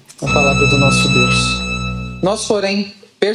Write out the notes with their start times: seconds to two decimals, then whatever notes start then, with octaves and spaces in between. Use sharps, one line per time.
0.24 B1 E6